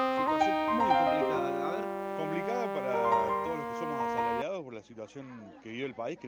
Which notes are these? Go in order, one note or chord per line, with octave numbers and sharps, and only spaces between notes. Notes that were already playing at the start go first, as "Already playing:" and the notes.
Already playing: C4 D#6
C6
D#4 A#5
G5
C6
C4 A#5
G5
F5
D#5
G4
G3 F4
A#4
C6
A#5
C6
A#3
A#5
A#5